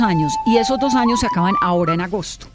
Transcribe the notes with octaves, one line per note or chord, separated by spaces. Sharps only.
A5
A5
G5
G5
A5
C#6
B5
B5
B5
D6
E6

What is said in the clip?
años, y esos dos años se acaban ahora en agosto,